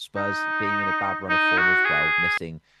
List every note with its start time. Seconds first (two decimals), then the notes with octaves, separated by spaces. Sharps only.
0.16 D#4
1.29 D#4
1.58 F#4
1.85 G#4